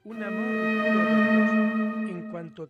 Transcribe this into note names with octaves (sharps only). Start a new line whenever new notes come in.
A3 D#5